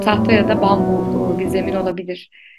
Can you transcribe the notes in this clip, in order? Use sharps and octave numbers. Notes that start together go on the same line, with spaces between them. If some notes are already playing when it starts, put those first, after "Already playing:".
Already playing: G3
A2
B2 E4
E4
F#3
D4
B2 F#4
F#3
B2
G3
B2 E4
G3 E4
F#4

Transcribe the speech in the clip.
tahta ya da bambu e, bir zemin olabilir.